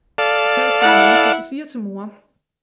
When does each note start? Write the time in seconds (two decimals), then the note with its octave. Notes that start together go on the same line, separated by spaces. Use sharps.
0.18 A4 D5 F5
0.80 E4 F#5